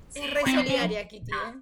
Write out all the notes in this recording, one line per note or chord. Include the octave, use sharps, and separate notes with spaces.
C4
C#4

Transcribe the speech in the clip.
es re solidaria Kitty, ¿eh?